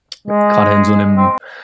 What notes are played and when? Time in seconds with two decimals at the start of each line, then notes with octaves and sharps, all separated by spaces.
0.28 G#3
1.17 C4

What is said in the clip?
gerade in so einem